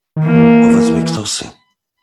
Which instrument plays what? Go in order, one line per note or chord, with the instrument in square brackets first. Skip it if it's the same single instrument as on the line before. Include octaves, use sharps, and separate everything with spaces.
[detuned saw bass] D#3
[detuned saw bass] E3 [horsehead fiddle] A#3